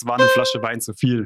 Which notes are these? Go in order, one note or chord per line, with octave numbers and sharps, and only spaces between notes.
C5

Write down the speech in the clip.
Das war eine Flasche Wein zu viel.